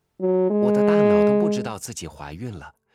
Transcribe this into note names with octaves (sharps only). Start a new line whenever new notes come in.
F#3
G#3